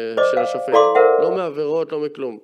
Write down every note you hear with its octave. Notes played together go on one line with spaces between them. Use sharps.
C5 D5 D#5 D6
F5
E4 A4 D5 F5 C6 D6
A#4 C5 E5 F#5